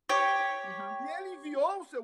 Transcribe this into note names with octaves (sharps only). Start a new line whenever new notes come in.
G4 C#5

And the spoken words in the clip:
Uhum. E ele enviou o seu